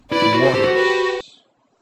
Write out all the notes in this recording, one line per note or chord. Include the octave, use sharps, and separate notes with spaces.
E4 B4 D5
E4
F#4
A4 C5
G4
F#4
G4 B4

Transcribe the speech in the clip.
waters.